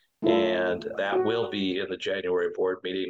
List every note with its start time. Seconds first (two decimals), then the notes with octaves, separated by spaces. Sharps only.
0.22 A3 E4 F4 A4
1.12 F#4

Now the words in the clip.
And that will be in the January board meeting.